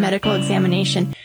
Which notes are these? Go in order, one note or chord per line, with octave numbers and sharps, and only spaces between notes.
C#3 G3 C#4 E4 D5